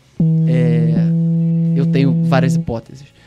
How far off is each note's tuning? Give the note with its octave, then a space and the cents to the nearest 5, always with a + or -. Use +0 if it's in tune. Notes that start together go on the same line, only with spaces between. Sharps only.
E3 -40
E3 +10